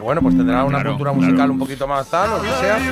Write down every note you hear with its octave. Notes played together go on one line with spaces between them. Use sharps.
F3 C4
C#3
F3 C4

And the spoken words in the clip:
Bueno, pues tendrá una claro, cultura musical claro. un poquito más tal, o lo que sea.